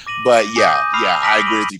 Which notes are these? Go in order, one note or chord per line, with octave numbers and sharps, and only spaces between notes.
D6 A#6 D#7 F#7
G#5 D6 D#6 G6 A#6
D#7
B5 E6 F6 C7 F7
D6 F6 A#6 B6 D7 F#7
B5 C#6 D#7 F#7 G7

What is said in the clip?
but yeah, yeah, I agree with you.